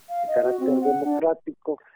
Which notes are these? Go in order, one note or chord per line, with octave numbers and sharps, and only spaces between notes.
F5
D#5
F#4
C4
F#5
D4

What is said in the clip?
de carácter democrático,